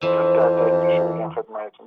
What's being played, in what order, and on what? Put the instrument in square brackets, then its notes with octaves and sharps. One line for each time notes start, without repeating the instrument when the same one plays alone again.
[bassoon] F2 [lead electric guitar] E3 [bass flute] C5